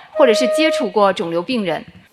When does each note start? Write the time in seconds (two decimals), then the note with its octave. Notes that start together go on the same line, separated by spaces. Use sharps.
0.15 D#5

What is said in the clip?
或者是接触过肿瘤病人，